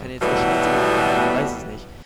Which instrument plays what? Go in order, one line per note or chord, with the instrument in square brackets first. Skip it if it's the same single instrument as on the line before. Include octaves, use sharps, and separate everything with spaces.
[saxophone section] B2 E3 F#3 G3 A3 B3